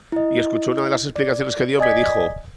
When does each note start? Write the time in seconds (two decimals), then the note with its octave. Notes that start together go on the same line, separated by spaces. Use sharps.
0.12 E4 D#5
1.16 D5
1.79 D5 D#5 G#5 D#6 G#6 B6